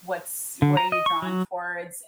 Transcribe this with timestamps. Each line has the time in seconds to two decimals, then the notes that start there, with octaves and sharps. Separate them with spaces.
0.62 D3
0.77 A#5
0.92 D#5
1.06 C#6
1.22 F#3